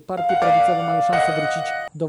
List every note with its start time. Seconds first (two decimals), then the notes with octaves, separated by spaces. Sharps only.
0.17 F5
0.29 F#5
0.42 D5 F5
1.13 D#5 F#5